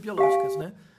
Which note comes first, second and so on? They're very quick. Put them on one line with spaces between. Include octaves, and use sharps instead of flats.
G4 F5 G#5